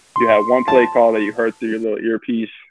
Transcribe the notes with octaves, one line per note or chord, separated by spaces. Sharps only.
C6
A5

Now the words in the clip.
You had one play call that you heard through your little earpiece,